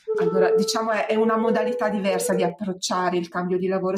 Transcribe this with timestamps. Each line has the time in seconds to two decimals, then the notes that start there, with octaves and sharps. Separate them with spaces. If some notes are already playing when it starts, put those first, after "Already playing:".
0.08 A4
0.16 G#4
0.23 A4
1.08 A4
1.25 A#4
1.42 B4
2.10 A#4
2.23 B4
2.33 A#4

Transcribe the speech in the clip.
allora, diciamo è, è, una modalità diversa di approcciare il cambio di lavoro.